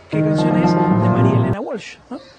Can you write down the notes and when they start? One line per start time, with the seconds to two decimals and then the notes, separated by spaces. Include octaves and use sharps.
0.13 D#3
0.38 F3
0.51 F3
0.64 F3
0.76 F#3
0.90 A2
1.02 A#2
1.16 C3